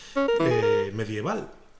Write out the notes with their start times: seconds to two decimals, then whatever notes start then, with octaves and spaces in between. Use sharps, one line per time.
0.16 C#4
0.28 A#4
0.39 E3
0.51 G#4
0.62 A#4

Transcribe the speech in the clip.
eh, medieval.